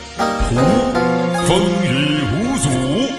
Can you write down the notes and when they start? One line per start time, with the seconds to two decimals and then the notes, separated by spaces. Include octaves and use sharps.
0.19 G3 A#3 D#4
0.57 E2 C4 D#4
0.95 B2 F3 F4
1.34 G#5 D#6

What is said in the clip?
图，风雨无阻；